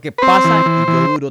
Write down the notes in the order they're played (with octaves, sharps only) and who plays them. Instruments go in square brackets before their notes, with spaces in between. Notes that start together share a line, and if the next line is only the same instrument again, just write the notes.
[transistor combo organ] B4
C4 C5
E3
E3
E3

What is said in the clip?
que pasa y yo duro